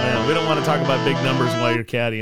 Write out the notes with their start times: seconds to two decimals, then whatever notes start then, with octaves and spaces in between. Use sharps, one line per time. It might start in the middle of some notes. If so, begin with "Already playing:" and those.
Already playing: A3
0.16 E4
0.24 A4
0.38 E4
0.53 G4
0.62 E3
0.85 E4 A4
1.08 E3
1.16 D5
1.31 E4
1.46 E5
1.54 E4